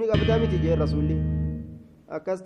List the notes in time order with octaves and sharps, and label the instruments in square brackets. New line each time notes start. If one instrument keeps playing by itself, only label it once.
[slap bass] D#2 G#2 D#3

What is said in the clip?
ni qabdaa miti jee rasuulli akkas